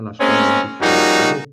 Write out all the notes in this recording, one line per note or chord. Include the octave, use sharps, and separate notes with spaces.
G#3 A#3 C4 C#4
C#3 F3 G3 A#3 D#4 F#4